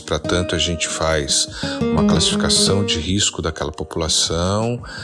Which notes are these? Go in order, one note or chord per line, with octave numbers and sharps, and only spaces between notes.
D#4
C#4
A#3
G#3
F3
G3
G#3
G#3
A#3